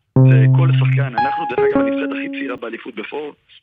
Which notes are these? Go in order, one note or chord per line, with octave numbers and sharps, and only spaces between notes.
C3
G#5
G#4
C#4